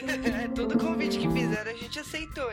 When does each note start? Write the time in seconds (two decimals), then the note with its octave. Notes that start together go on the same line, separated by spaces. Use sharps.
0.01 C4
0.26 A#3
0.50 C4
0.63 A3
0.74 A#3
0.99 G3
1.23 E3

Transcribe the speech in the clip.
É, todo convite que fizeram a gente aceitou.